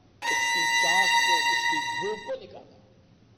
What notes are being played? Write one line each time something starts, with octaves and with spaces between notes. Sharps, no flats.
A#5 B6